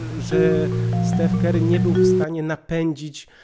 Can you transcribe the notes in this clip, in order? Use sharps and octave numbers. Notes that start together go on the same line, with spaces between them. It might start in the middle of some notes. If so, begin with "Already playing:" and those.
Already playing: A#2
F3
F3 F#4
A#2
A#2
F3
F#3
A#2
A#2
F#3
F#3 F#4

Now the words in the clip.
że Steph Curry nie był w stanie napędzić